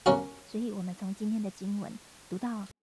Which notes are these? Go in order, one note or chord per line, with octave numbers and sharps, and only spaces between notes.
A#3 C#4 F#4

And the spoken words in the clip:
所以，我们从今天的经文读到。